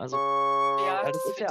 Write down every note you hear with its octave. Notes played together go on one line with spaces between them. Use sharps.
C#3 C#6
C5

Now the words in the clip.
Also Ja, das das ist ja